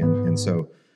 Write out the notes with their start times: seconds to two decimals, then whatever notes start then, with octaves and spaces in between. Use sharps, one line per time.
0.02 G#2 B3
0.27 G#2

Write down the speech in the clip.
and and so